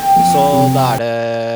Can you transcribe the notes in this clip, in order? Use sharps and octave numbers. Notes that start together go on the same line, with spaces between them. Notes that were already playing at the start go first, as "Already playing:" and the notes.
Already playing: G5
F2
C3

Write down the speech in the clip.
Så da er det